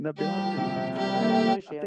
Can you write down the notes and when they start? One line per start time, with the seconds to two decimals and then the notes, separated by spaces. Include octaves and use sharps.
0.17 G3 G4
0.38 F3
0.57 C3
0.76 C3
0.96 G3 G4
1.14 A#3
1.22 A3